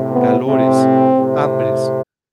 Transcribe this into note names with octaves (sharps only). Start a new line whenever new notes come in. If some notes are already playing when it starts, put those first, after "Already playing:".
Already playing: A2 C3
B3
A2 C3 C4
A2 C3